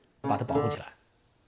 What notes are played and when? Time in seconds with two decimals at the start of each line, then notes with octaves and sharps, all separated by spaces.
0.24 C#3
0.48 C#3
0.55 D3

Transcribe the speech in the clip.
把他保护起来。